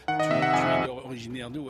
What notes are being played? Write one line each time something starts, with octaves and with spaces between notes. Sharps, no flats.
D#3 F#5
D#5
C3 E5
F#5
F2 G#5